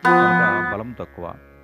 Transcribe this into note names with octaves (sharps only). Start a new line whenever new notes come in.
F3 B3